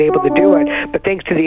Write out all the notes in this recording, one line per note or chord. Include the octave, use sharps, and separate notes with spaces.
F#4
D4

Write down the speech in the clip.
able to do it. But thanks to the